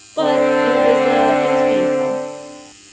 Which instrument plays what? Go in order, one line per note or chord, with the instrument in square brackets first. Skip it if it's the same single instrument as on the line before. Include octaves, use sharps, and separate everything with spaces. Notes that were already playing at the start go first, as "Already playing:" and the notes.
[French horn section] D3 C4 D4